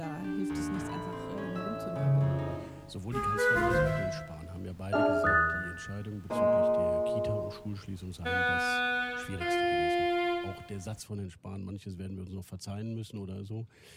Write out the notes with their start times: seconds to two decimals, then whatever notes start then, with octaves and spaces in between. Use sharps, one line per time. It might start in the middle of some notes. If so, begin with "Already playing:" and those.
0.03 D4
0.24 G4
0.50 D#2
0.74 A1
0.89 B5
1.12 C4
1.38 C#4
1.55 E5
1.95 C#3
2.21 F2
2.39 D#4
3.13 A3 G#4
3.37 B4
3.55 A#2 A3 F4
3.70 D3 D#3 C5
3.84 E5
4.93 D4 G#4 E5 F6
5.24 E2 D#6 F#6 A6
6.30 A#2 G#3
8.26 B3
9.41 F4